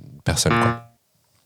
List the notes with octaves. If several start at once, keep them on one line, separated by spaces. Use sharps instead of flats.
A#2